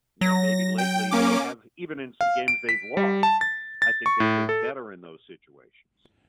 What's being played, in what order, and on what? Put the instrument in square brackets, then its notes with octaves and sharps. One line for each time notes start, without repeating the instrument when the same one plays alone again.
[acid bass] F#3 [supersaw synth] A#6
[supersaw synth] G5
A#3 C#4 D6
[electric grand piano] F5
D7
B6
G3
A5
A6
A6
C#6
A2
A4